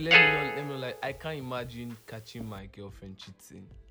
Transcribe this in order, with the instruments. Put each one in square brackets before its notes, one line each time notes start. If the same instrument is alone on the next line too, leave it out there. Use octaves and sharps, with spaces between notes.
[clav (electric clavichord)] G#4 A4 B4 C#5 F5 F#5